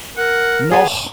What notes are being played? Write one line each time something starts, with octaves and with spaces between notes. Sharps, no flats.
A#4 F#5
B3 G#4 D5